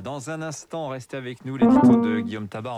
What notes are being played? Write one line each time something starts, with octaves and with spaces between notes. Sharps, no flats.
A#3
C4
D4
B2
A#3